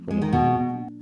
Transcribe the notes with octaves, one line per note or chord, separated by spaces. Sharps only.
G#3
D#3
B2